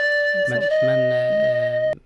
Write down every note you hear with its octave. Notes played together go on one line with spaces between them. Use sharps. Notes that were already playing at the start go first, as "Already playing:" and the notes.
Already playing: D5
D5
D#5